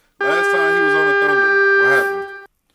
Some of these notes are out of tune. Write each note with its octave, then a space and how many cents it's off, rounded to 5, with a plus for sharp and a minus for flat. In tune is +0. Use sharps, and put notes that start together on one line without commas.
G4 +35
G4 +15